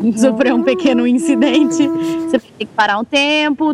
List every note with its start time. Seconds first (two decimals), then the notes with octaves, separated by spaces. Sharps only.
0.13 A3
0.41 F#4
0.47 E4
0.64 F#4
0.81 E4
1.17 E4